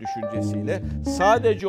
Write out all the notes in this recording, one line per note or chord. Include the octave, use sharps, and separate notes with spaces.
G5
D5
G#2
D2
C#4
A6
G#2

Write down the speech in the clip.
düşüncesiyle. Sadece